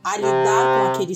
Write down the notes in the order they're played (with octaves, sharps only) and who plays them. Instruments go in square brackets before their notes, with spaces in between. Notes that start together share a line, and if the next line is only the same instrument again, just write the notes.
[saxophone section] C3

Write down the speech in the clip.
a lidar com aquele